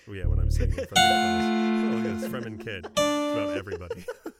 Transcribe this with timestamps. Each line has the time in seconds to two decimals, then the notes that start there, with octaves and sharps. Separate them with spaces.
0.24 D1
0.96 A3 F4 F5 F#5
2.97 D4 D5